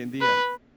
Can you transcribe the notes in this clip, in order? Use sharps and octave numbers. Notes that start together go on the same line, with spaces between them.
B4